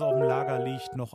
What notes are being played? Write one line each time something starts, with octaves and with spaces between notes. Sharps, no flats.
E5
G4
A#4
F#5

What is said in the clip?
auf dem Lager liegt, noch